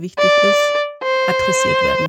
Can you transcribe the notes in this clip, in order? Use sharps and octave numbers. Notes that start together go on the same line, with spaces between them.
D5
C5